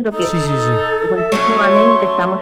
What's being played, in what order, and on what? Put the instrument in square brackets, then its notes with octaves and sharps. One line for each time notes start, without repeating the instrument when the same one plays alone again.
[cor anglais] D#4 [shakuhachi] A4
[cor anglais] D#4
E5
[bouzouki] F#3 A3 C#4 [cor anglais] C#5
[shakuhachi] C6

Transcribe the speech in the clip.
lo que continuamente estamos